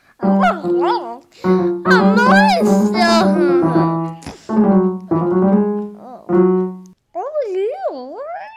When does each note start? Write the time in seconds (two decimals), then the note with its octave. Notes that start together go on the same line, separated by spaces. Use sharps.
0.23 G3
0.63 F3
1.44 F#3
1.58 F3
1.86 F#3
1.99 G3
2.13 G#3
2.26 G3
2.60 G#3
2.67 G3
2.80 G#3
2.94 A3
3.08 A3
3.21 G3
3.35 F3
3.48 F3
3.62 E3
3.75 E3
4.49 A3
4.56 G#3
4.64 G3
4.71 F#3
5.11 E3
5.21 F3
5.31 F#3
5.42 G3
5.52 G#3
6.29 F3
6.33 F#3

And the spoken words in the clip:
A monster! Oh. Oh, you?